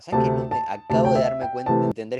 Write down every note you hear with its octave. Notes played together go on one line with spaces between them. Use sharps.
D2 C3 A3 A5
A5
D2 C3 A3 A5
G5
E5
G5
C3 E3 A3 A5